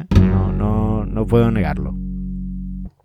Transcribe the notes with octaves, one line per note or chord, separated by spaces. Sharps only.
F#1 F#2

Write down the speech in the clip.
¿eh? No, no, no puedo negarlo.